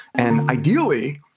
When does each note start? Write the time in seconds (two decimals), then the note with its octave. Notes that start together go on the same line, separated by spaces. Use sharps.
0.15 C4
0.23 F4
0.30 D3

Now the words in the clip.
And ideally,